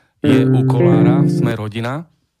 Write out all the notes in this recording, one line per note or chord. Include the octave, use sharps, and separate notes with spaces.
D3
C3
F3
D3